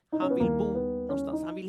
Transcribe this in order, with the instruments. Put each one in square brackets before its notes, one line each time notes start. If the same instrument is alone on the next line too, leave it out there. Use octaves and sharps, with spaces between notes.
[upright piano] D#4
C#4
B3
D#2 D#3 G3 A#3
B3
C#4
D#4